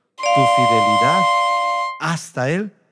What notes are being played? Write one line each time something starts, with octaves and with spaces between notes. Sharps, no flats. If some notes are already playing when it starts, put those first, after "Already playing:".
D5 F5 C6